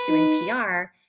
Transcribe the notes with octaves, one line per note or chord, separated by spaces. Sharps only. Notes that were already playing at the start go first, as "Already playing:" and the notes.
Already playing: B4
D#4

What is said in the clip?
doing PR